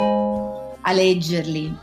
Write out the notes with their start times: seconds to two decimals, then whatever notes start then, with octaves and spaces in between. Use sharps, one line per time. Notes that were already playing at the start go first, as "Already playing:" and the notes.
Already playing: G#3 C5 D#5 G#5 B5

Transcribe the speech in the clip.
a leggerli.